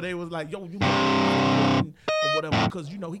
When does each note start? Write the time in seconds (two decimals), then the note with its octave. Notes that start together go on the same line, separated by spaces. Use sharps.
0.82 G2 C3
2.09 D#5
2.52 F2 A2